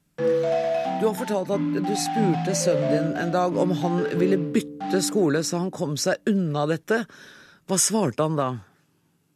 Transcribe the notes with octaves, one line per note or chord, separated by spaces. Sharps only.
D3 A3 E4 B4
E5
F#5
E5
F#5
F#3 C4 E4 G5
A5
E3 B3 D4
G5
F#5
G5
E3 A3 C4 G5
F#5
D5
C5
D5
D3 A3 D4 E5
F#5
E3 B3 D4
G5
A4
D3 A3 D4
G3 D4 G5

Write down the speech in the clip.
Du har fortalt at du spurte sønnen din en dag om han ville bytte skole så han kom seg unna dette. Hva svarte han da?